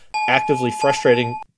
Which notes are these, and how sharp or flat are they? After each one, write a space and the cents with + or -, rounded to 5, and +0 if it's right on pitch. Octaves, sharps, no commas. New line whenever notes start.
A5 -45
A5 -25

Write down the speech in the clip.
actively frustrating